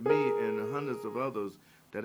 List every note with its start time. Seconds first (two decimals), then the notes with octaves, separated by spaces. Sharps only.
0.06 G#4 A#4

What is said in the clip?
me and hundreds of others that